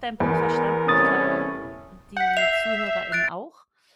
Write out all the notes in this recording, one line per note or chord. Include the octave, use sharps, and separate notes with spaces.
E2 A#4
C2 A2 C#4 D#6 A6
F#5 G6 B6
E5 C7 F7
F#6 A6 D7